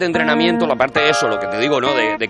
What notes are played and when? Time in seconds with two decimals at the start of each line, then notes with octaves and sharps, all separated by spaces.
0.15 A#3
0.96 G#4 D5 F5
1.86 D#4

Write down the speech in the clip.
de entrenamiento, la parte de eso, lo que te digo, ¿no? De, de